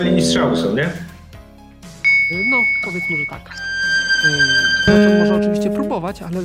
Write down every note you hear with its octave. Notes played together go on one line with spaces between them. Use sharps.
E2
C#7
G6
G#3